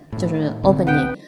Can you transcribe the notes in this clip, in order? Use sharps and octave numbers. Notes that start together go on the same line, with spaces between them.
A2 D#3
C2 D3 C4
B3 F#5 G5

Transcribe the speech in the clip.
就是 opening